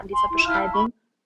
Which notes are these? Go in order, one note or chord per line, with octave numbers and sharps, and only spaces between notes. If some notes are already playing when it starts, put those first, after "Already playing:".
G#5 C6
E4
E4 F5 A5 F6
A5
G#4 B5 C#6